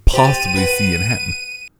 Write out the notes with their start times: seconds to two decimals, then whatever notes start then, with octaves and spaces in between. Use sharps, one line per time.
0.14 G4 C5 D5 G5 D#7
0.56 B4 F#5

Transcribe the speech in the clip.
possibly see in him?